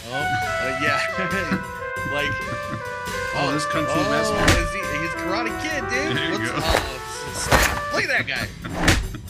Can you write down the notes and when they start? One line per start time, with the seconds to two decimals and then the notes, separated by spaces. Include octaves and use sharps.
0.14 F#5
0.47 E5
0.80 E5
1.14 C5
1.47 B4
1.81 C5
2.48 D5
2.81 B4
3.14 C5
3.48 D5
4.48 D5
4.81 C5
5.14 E4
5.48 F#4
5.81 G4
6.14 E4
6.48 F#4
6.81 A4
7.15 B4
7.48 D5